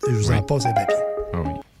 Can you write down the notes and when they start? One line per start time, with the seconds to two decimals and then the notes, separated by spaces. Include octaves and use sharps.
0.03 G#4
0.32 C#4
0.60 C#4
0.65 G5
0.77 F5
0.88 G#4 D#5
1.17 G#4
1.45 C#4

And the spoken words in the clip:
Je vous en passe un papier. Ah oui.